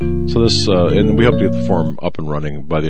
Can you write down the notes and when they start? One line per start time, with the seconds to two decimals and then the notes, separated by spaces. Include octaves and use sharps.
0.01 D2 C#3 E3 A#3 F4
0.44 G2 D3 A3 D4
0.89 C#2 C#3 E3 A#3 D4 A4
1.03 A4
1.18 A4
1.32 A2 F3 A#3 C#5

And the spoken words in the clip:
so this, uh, and we hope to get the forum up and running by the